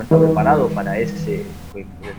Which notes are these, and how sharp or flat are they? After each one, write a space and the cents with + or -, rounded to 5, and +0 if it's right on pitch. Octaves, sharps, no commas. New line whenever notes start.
D#3 +45 G3 +35 B4 +0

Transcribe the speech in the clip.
está preparado para ese el